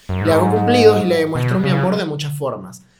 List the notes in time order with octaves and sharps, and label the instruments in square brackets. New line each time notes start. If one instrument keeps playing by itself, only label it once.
[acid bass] F#2
G#2
B2
C#3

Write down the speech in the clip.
Le hago cumplidos y le demuestro mi amor de muchas formas.